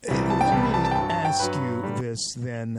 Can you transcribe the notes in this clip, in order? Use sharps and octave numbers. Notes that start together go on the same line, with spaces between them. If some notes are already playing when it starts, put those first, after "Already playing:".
C2 C3 E3 G3
A5
G5
C2 C3 E3 G3 A5
B5
A5
A5
G5
G2 F#3 A5
A5
G5
G2 F#3 B4
D3 G3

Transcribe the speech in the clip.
let me ask you this then.